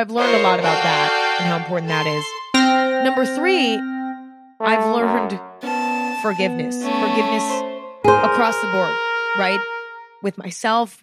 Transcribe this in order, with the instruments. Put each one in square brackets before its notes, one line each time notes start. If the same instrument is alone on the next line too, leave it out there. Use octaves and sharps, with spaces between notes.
[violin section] F4 A#4 C5 C#5 D#5 C#6
F#4 A4 D5 F5 G5
A4 C6
[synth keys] C4 G5 F6 A#6
[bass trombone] A3
F#2
[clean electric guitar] B3 C#4 [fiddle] A5
[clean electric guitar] B3
[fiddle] A3 C#4
[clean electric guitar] C5
[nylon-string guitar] G#4 C5 [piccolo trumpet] A#4